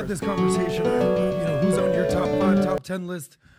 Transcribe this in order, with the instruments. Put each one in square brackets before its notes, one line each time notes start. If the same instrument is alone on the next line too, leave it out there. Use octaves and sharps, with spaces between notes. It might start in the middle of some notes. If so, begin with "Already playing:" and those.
[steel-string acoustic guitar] C#4 [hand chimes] A4
[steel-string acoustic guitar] F#3
A3
F#3
[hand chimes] A4
[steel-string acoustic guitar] B3 [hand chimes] B4
[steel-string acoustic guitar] F#3 [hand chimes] D5
[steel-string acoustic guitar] F#3 [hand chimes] D5
[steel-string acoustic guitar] F#3 [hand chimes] D5
[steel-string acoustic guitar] C#3 [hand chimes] D5
[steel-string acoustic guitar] F#3
[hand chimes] B4
[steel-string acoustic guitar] C#3 [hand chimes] C#5
[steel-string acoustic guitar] A3
D3
D4
[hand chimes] C#5
[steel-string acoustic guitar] G3 [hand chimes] D5
[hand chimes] D5
[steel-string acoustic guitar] D3 [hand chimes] C#5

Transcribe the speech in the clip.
had this conversation of, of, you know, who's on your top five, top 10 list